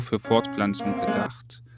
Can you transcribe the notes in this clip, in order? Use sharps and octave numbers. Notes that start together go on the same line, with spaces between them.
C#4
A#3
C4
A#3
G#3